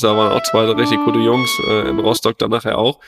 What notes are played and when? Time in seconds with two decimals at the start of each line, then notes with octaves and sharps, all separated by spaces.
0.10 E5
0.73 D4
1.35 C#6
1.80 E4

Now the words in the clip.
Da waren auch zwei richtig gute Jungs, äh, in Rostock dann nachher auch.